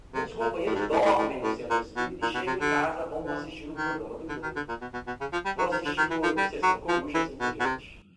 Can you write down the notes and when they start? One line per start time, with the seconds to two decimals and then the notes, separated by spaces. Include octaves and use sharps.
0.15 C3
0.40 A#2
0.67 A2
0.75 G2
0.80 G#2
0.92 A2
1.05 A2
1.18 A2
1.43 A2
1.70 A#2
1.97 B2
2.22 A#2
2.34 B2
2.47 C3
2.61 D3
3.26 D3
3.78 D#3
4.29 D3
4.43 D#3
4.56 D3
4.69 A#2
4.81 B2
4.93 B2
5.07 B2
5.21 C#3
5.33 F3
5.45 G3
5.58 F#3
5.72 D#3
5.85 D3
5.98 D#3
6.11 E3
6.23 F3
6.37 G3
6.63 F#3
6.89 F3
7.14 E3
7.41 B2
7.60 B2
7.66 C3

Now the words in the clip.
Muitos companheiros dormem no centro espírita e chegam em casa, vão assistir o programa do jogo. Vão assistir sessão coruja, assim por diante.